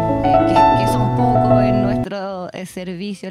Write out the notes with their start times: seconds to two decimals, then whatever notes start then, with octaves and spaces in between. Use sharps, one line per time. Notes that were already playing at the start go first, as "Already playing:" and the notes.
Already playing: A2 E3 E5 A5
0.09 C#4
0.24 C#4 F#5
0.34 E5
0.40 E4 F#5
0.56 C#4 E5 A5
0.72 B2
0.88 B2
1.03 B3
1.18 B3 F#5
1.35 B2 E5
1.50 B2 E5